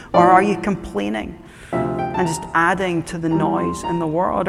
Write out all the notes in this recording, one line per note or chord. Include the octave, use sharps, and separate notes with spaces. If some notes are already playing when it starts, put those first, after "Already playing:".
A2 F3 D5
D2 C3 F3 E5
G5
A5
A#5
E2 E3 G3 A#5
C6
A#5